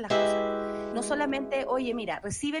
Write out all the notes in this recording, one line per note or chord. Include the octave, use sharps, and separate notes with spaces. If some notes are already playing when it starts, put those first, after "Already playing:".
G#3 E4 F#4 G4 B4 E5